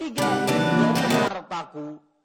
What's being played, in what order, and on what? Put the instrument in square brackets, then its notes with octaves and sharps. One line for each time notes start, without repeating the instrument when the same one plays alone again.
[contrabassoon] G#1 [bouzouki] G3 F#5
[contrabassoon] D#2 [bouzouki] E3 F#3 D4
[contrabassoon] A#2
[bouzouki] F#3 G3 G4
[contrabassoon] C3 [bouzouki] D#3 F#3 E4